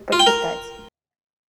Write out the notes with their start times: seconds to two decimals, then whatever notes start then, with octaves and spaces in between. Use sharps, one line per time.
0.12 F4
0.20 G5
0.27 A#4